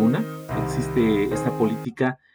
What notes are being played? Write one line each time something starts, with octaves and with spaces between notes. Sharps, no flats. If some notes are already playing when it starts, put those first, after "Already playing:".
Already playing: D#3 C4 D#4 A#4
C2 C3 D#3
D#3 C4 G#4